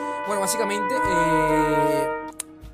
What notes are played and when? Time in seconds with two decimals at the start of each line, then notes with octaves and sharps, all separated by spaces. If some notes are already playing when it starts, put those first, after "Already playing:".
Already playing: D4 B4
0.93 D#4
1.47 D#4 A#4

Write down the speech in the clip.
Bueno, básicamente eh,